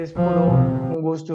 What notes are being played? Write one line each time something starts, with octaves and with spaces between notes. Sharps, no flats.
F3
C3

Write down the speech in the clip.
es por un, gusto